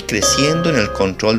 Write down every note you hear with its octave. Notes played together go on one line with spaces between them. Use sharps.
E2 C#3 C5 C#5 D#6 G#6 G7